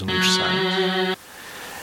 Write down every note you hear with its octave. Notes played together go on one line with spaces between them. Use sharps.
F#3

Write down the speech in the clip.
universais